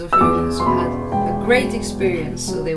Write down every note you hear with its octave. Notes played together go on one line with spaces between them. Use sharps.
E6
E2 D6
C6
B2 B5
E1 G5
F#3
B2
F#3